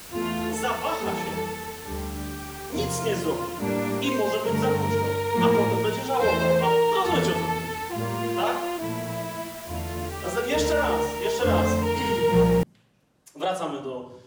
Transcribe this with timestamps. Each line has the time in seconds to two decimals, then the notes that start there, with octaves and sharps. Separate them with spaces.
0.12 E2 E3 A3 F4
0.56 A4
1.00 F2 E3 G3 A#3
1.87 D2 D3 G3 G4
2.73 E2 C3 F3 A#3 F4
3.60 A2 G3 A#3 D4
4.03 C5
4.47 G2 D3 A3 A#4
5.34 A2 F3 A#3
6.21 E2 E3 A3 C5
6.64 A#4
7.07 F2 E3 A#3 A4
7.94 A2 G3 A#3 F4
8.81 A#2 F3 A3 E4
9.67 E2 D3 A3 F4
10.11 G4
10.54 D2 D3 A3 A#4
11.41 F2 D3 A3 C5
11.84 A#4
12.28 C2 A#2 F3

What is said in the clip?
Zawaha się. Nic nie zrobi. I może być za późno. A potem będzie żałował. A, no rozumiecie o co mi chodzi. Tak? A zatem jeszcze raz, jeszcze raz. Wracamy do,